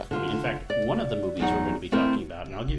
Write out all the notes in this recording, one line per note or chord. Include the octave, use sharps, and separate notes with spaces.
D3 F4
D5
E2 F#3 D#4 F#5
A3 C4 E4 A#4